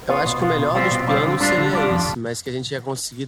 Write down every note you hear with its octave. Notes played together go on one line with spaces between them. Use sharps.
B3 F4
B2
B3 F4
B2
G3 C4 F4
B2
G3 C4 F4
D3
G3 D4 F4
D3
G3 D4 F4
F2